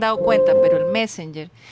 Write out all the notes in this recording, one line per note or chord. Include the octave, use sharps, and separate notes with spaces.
G2 D3 F3 C5
G#2 F3 A3 C4